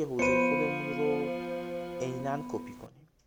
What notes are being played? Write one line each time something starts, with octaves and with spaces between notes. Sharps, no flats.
F3 B3 B4 C5 C#7 D#7